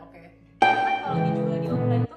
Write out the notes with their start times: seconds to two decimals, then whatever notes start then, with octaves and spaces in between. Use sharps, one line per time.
0.62 G5
1.06 C#3 E3 G#3
1.69 A#2 D3 B3